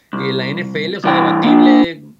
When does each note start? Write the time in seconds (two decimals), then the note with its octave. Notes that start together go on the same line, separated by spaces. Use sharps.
0.13 C2
1.04 G2 E3 G5
1.44 A#3 D4